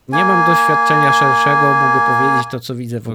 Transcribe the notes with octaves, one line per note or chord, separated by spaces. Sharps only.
A#3 G#5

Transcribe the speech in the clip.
Nie mam doświadczenia szerszego, mogę powiedzieć to, co widzę w okay.